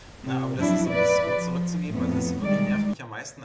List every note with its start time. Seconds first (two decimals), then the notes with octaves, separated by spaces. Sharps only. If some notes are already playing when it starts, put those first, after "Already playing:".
0.24 C3
0.58 F2 F#3 D4 E4
0.88 E4 B4 D5
1.34 F3
1.92 F2 A2 B3
2.44 D#3 G3 G#3 D5